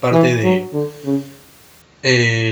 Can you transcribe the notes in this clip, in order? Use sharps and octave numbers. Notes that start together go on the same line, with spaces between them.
E3
F#3
D3
C#3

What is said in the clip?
parte de